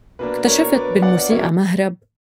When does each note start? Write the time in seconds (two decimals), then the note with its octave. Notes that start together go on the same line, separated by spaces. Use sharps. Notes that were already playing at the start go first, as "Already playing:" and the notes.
0.19 B2 A#3 D4 B4
0.47 A#4 C#5
0.75 B4 D5
1.02 D5 F#5
1.19 D5
1.30 B2 F#3 A#3 D4 C#5 E5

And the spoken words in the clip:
اكتشفت بالموسيقى مهرب